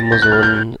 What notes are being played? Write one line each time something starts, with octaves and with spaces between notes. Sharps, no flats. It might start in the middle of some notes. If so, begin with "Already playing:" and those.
Already playing: A6 A#6
G6
F#6
F6
G6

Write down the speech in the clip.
man so ein,